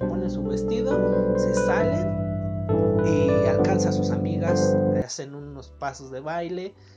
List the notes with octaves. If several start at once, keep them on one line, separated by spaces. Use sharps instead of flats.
B1 B2 G3 D4 C5
A4
A4
B1 B2 G3 D4 B4
C5
C5
B4
A1 G2 E3 E5
A1 G2 E3 A4
B4
D5
G2 D3 F3 B3
G2 D3 F3 B3 C5